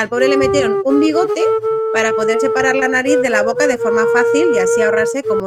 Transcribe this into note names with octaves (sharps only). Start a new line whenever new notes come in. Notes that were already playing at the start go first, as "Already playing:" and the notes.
G4
G#4
A#4
A4
G#4
A4
A4
B4
B4
C5
B4
A#4
A4